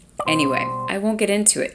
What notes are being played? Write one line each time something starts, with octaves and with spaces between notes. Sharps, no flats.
D5
B2 G3 C5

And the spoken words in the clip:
Anyway, I won't get into it.